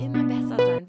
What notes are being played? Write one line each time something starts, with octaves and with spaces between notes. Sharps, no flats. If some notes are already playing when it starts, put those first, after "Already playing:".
Already playing: B2
B3 D4
B2 B4